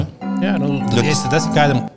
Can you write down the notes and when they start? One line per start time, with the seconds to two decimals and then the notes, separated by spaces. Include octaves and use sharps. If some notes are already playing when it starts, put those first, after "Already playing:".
0.21 G3 C4 F#5
0.80 D3 G3 C4 G5
0.94 A5
1.09 D6
1.25 G5
1.39 E3 A3 C4